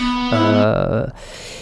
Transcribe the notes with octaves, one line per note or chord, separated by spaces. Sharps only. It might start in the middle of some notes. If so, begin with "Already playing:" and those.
Already playing: B3
E4